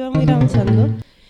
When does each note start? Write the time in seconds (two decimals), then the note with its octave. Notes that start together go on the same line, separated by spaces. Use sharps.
0.15 D#3
0.28 D3
0.41 C3
0.54 A#2
0.67 A2